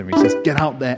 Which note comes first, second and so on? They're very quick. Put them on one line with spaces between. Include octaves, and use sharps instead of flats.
E4 D4 G4 B4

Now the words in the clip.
him. He says, Get out there